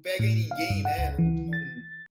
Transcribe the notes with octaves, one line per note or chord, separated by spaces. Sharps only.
A2
F5
G2
F#5
C#2
E3
A6